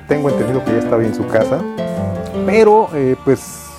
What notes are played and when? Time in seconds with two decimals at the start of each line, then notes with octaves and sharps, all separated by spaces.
0.11 C4
0.29 G3 A4 C5
0.41 D4 F4
0.48 C3
0.54 D4
0.66 B3 D4 F4
0.85 B2
1.04 B3
1.22 B2
1.41 C4 A4 C5
1.59 A3
1.77 F3 C5 E5
1.96 G2
2.15 F2
2.34 G3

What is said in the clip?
Tengo entendido que ya está bien su casa, pero eh, pues